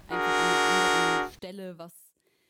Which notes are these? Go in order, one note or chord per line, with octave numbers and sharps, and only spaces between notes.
D4 F#4 G#4 A#4